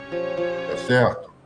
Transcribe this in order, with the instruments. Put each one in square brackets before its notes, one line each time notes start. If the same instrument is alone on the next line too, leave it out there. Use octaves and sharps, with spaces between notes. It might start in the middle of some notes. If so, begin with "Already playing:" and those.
Already playing: [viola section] C#4 G4 C#5
[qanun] F3
F3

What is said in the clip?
Tá certo?